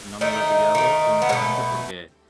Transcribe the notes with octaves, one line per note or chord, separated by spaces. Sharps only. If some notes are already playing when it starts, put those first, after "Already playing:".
D#3 A3 D#4
D#3 A3
B3
B2 A3 C#4